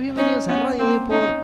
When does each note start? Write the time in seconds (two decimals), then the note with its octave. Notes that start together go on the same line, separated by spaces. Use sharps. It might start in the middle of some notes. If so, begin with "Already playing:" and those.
0.17 C#4 D#4
0.48 B3 C#4
0.79 A#3 C4
1.10 C#4 D#4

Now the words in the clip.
Bienvenidos a Radio Depor.